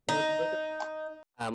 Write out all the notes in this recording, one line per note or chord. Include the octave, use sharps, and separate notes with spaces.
D#4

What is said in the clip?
Menurut gua tuh Nah,